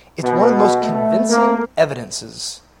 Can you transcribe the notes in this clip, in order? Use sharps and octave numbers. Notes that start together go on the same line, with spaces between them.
B2
A3
A#3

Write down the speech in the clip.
it's one of the most convincing evidences